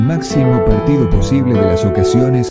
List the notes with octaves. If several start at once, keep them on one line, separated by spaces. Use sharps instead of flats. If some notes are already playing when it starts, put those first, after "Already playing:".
Already playing: C4
G4
A3 B4
A4
E3 A4
G2 B4
B4
A3 A4
F#4
F#4
E4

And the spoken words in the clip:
máximo partido posible de las ocasiones